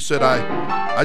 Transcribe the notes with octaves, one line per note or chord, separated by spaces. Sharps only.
A#3 G#4
D#3 G3 D5
B2 D3 F3 G#3
G3 G5 A5 C#6 E6
D5 F5